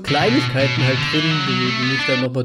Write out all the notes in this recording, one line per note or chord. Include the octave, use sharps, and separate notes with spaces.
D3
D3
B2
B2
B2
D3
E3
F#3
F#3
A3
B3
D4